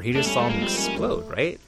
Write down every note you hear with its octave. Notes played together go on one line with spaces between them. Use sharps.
A3 D4
G3 C#4
G#3 A3
F3 A#3
G3 C4
A#3
C#4
A#3
A3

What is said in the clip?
He just saw him explode. Right?